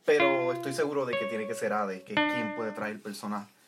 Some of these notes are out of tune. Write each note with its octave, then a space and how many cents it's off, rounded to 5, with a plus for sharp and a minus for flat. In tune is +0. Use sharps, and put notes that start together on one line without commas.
F4 -30
C#5 -5
D4 +30